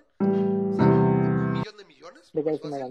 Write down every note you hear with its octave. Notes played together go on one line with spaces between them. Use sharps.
A2 E3 G3
E2 C3 E3 G3